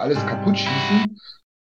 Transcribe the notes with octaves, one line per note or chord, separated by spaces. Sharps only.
G#2 C3 G3
E4 F#4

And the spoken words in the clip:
alles kaputt schießen.